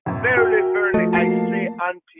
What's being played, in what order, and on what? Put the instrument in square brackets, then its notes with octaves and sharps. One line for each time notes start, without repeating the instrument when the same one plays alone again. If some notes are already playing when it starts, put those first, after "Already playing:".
[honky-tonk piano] A1 F#2 B2 [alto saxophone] E5
[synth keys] F#4 [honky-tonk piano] A#4 G5 G#5
[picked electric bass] F3 A3 [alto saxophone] D#5
[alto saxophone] A#3 [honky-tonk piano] A5 C7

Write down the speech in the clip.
Verily, verily, I say unto